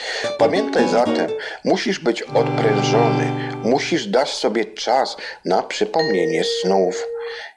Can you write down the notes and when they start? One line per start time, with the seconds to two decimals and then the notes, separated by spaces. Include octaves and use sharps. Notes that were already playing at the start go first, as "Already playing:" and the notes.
0.24 D5
0.39 G2 E3 D4 A4
0.55 C#4 F#4 G#4
0.77 D2 F#3 B3 C#5 G#5
1.05 A#3 D#4 F#4 A#4 C#5
1.28 A4
2.29 B2 D3 G4
5.99 A#4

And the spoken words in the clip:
Pamiętaj zatem, musisz być odprężony, musisz dać sobie czas na przypomnienie snów.